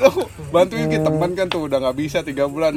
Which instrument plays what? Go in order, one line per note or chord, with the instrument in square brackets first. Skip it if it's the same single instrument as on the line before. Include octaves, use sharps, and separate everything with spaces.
[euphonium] D#3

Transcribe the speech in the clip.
Lu bantuin kita teman kan tuh udah nggak bisa tiga bulan.